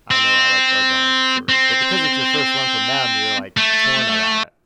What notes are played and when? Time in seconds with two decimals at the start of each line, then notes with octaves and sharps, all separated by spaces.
0.11 C4
1.49 C4
3.57 A3